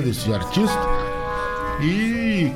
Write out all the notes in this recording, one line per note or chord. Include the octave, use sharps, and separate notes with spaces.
B3
B4 G#5 C#6
G#3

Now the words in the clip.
desse artista e